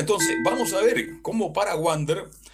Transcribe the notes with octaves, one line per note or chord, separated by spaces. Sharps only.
E4 G6 B6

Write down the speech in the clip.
Entonces, vamos a ver cómo para Wander,